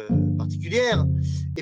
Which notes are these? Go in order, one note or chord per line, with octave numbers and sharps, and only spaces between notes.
G2 D3 F3 A#3
F2 C#3 F3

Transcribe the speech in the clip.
particulières, eh